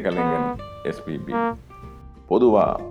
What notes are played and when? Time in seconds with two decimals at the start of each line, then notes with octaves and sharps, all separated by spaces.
0.17 B3
1.32 A#3